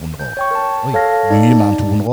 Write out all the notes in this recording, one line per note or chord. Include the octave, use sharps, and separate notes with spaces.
G6
C#5 G5 C#6
A#4 A5
A4 C#5 F5 A5 F6 A#6
D#4 D5 A5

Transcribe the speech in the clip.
100 år. Oi, Mye mer enn 200